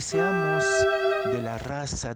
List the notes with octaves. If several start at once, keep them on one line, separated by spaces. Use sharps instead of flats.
G4 E5